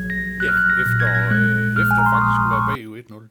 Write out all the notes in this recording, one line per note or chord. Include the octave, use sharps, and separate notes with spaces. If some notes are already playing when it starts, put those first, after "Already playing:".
Already playing: A#1 F#3 G#6
A#6
A#1 F#6
F6
F#6
A#6
A#2
G#6
A#6
G#6
G#3 F#6
A#1 F6
G#5
A#5
C6
C#6
A#1 D#6
C#6